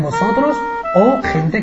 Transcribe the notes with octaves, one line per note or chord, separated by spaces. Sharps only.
A#4
A#4
E5
G4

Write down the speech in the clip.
vosotros, o gente